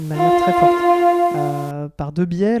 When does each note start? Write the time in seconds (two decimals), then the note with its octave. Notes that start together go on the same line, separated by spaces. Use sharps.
0.15 F4
0.62 F4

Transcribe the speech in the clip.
de manière très forte. Euh, par deux biais.